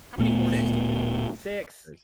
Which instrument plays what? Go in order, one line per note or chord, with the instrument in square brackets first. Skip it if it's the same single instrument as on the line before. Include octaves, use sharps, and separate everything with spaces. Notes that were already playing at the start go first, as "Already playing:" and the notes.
[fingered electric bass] D1 A#2 A3 B3